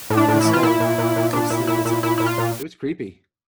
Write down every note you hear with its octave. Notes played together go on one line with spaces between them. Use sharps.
A2
D4
A2
E3 E4
F4
A#2 E4
A#2
A#2
A#2
A#2 D4
A#2 E4
A#2 E4
A#2 E4
A#2 E4
A#2 E4
F4
A#2